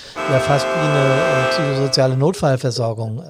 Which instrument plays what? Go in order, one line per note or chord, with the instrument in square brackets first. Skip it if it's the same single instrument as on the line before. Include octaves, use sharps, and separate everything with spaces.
[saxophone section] D#2 C3 F3 A3 E5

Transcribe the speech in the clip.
ja fast wie eine äh, psychosoziale Notfallversorgung.